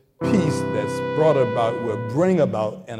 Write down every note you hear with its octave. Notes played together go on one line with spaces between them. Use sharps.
G2 C3 E3 B4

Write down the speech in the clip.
peace that's brought about, will bring about an